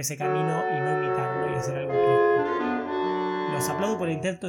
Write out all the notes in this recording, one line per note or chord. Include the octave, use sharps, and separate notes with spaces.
F#3 F#4 A4
F#3
F#3
F#3
F2
F2
F2 F4 G#4
F2
D4
F#2 C#4 F4
B3 D4
D3
D4 F#4
F#3
D3
F#2
F#2